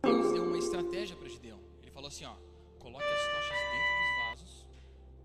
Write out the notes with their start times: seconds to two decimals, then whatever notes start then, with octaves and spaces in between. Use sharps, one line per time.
0.04 A#3 C4 D4 F4 G4 G#4
2.99 D5
3.52 B5